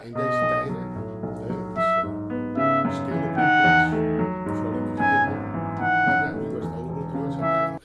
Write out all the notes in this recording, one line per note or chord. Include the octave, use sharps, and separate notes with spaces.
B2 D#5
B1
F#3
A2
B1
F#3
F#3 E5
G#2
B3
C#3 E5
F#2
E3
D#3 F#5
E2
A3
F#3
G#2
B3
F#2 G#5
G#1
E3
D#3 F#5
F#2
A3
E2
E1
C#3
E3 E5